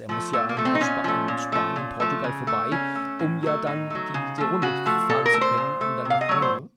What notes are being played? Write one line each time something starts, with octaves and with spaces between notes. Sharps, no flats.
F3 A3
A#2 A3
A#3
F3 A3
C4
D#4
A#2 C#4
F3 A3
A#2
F3 A3
A#2
F3 A3
C#3
A3
C#3 C#4
A3
A2
F#3 A3
A2 D#4
F#3 A3
C#3
F3 A3
C#3 F#4
F3 A3
A#2 A4
A#4
A3
C5
A#2
A3
C3
F5
D#5
F#3 A3 C#5
C5